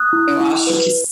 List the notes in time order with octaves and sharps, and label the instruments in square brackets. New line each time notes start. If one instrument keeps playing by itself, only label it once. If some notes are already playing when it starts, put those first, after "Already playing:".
Already playing: [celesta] D#6 F#6
E4
E4
B4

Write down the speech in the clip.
eu acho que